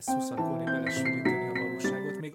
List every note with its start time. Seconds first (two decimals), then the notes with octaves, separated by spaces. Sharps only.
0.08 C4 G5
0.37 E3 A5
0.67 C4 G6
0.87 B6
0.96 C3
1.05 C7
1.25 F#3 B6
1.55 C4 B6
1.84 G3 A6